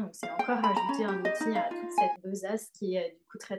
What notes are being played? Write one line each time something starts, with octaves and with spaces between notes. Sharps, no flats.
F5
G5
B5
A#5
C#4
G4
D#5
D#4
F5
F4
G#5